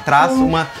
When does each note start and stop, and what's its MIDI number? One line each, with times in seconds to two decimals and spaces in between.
0.21 0.43 60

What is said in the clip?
traz uma